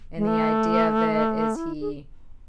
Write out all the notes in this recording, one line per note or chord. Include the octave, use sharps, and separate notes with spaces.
G#3
A3
E4
G#4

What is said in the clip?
And the idea of it is he